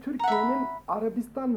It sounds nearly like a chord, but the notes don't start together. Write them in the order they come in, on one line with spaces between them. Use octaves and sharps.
A#5 F#5 E5 B5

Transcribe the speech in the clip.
Türkiye'nin Arabistan